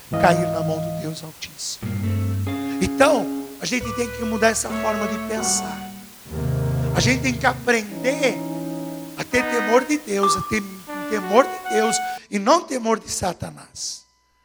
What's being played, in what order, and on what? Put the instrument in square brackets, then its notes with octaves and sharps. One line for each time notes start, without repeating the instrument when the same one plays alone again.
[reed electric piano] C#2 G#2 E3 D#5 F5
[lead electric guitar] G2 A#3 [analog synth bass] A#2
[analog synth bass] G2 [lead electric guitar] A3 C4
[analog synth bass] C#4 [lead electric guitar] G#4 F5
[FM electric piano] C#2 A2 D6 [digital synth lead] B4
[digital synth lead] A3 [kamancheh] C#5 E5
[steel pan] G3 A#3 F#4 [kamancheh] F#5
[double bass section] D#2 G#2 C3 A#3
[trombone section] E3 C#4 D#4
[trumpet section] B3 D#4
[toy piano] D6
[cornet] D4
F#4
F#5